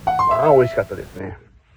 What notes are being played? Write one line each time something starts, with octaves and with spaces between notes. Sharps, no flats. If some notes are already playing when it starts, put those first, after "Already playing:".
F#5
C6
E5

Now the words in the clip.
まあ美味しかったですね。